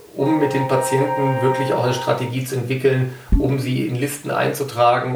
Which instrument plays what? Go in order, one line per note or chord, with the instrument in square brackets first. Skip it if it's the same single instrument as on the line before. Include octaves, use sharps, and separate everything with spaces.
[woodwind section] C5 G5 A#5
[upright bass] C#4 D4